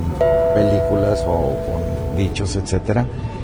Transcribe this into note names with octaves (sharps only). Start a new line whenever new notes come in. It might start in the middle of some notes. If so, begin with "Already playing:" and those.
B4 E5